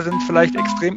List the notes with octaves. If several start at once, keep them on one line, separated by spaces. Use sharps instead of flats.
B3 B5
B3
G#3 C6
B5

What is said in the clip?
sind vielleicht extrem